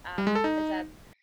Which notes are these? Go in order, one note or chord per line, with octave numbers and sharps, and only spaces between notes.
G3
G#3
A4
D#4